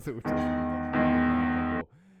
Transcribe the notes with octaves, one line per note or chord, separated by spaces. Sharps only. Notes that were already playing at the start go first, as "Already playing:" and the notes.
E2 D#3 G#3
E2 D#3 G#3